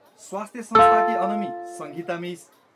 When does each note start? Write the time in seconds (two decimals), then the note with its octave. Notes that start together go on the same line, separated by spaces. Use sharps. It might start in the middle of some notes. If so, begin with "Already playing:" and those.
0.75 F4 A4 E6